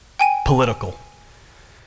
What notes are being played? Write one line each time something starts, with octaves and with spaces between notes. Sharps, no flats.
G5 G#5 D#7